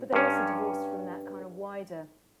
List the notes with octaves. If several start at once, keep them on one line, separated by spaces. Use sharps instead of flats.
G2 C#4